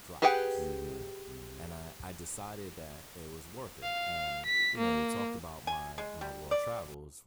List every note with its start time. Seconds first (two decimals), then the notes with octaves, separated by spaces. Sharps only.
0.22 G4 G#4 B4 F#5 G5
3.83 F5
4.46 B6
4.78 A#3
5.67 G#5
5.98 G#3
6.21 G3
6.51 D5